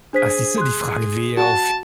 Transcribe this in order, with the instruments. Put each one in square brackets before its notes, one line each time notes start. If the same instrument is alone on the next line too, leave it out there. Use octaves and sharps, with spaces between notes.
[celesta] D4 C5 B6 [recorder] G#4
[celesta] C6 F#6
[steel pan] F#4 [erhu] A5